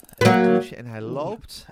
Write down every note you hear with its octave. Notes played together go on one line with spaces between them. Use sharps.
B3
F#3 A#3